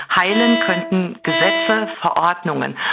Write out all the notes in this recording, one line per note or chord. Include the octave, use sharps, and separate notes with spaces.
E4
E4